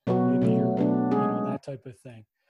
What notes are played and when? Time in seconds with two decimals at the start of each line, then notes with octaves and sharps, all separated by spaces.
0.07 B2 F#3 B3 F#4
0.42 B2 F#3 A3
0.77 F#3 B3 D4
1.11 G#3 C#4 G#4